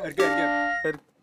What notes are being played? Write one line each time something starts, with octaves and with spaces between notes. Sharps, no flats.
D4 G4 F5 A#6